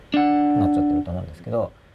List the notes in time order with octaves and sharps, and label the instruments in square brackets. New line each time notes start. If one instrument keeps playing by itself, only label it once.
[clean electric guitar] D4 F#5